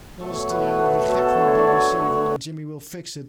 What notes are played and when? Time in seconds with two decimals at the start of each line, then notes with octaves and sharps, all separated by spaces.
0.21 B2 F#3 A3 A4
0.35 C#5
0.50 B2 F#3 A3 B4
0.64 A4
0.79 B2 F#3 A3 B4
1.08 B2 F#3 A3 A4
1.18 A4
1.27 C#5
1.37 D3 F#3 A3
1.47 C#5
1.57 D5
1.67 D3 F#3 A3 C#5
1.96 D3 F#3 A3 C#5